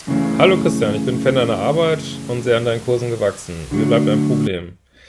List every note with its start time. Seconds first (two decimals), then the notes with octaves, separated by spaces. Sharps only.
0.07 F#2 C#3 E3 A3
3.71 D3 F#3 A3